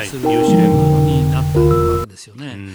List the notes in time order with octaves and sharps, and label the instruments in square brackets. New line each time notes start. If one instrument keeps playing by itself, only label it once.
[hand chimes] D#4 A#4 G5
[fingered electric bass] F3 G#3 A#3
F1 B2 D3
[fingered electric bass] D2 [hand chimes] F4 A#4
[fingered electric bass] E1 [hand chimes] E6